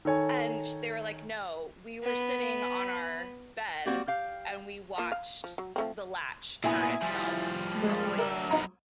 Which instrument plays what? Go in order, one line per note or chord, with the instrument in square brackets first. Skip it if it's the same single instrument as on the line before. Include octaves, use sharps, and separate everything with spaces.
[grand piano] D#3 A4 C#5 G#5
[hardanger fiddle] B3 B5
[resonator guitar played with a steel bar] A#3 C4 F#4 G4 D5
G4 F5
[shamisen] A#3 F4
F5
F3
F#3
F3 A3 C4
[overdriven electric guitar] A#2 B3 [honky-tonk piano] E4 G#5 D#6
[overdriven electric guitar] F3 G3
[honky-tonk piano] G#3
[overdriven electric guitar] D4 E5 [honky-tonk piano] A#4
[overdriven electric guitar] F#2 B3 [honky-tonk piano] D#4 A#5